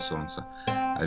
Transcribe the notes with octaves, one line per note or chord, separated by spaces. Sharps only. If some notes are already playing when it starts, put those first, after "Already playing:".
Already playing: C4
C4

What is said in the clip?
солнца. А